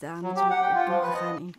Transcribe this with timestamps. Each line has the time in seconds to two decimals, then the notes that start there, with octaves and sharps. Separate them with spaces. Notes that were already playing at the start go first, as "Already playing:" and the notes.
0.23 F#3
0.36 G4
0.50 F#5
0.62 G5
0.75 F4
0.88 F3
1.03 B4
1.14 D#5